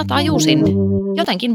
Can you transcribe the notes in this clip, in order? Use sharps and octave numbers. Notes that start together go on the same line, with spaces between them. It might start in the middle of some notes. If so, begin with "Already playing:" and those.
Already playing: G2
F4
D#3
F4
D#4
G#3
G2 G3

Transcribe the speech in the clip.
mä tajusin, jotenkin